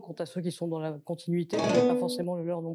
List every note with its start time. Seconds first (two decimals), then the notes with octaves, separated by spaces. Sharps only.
1.53 D#4
1.59 C#4
1.64 G#3
1.69 D4
1.74 B3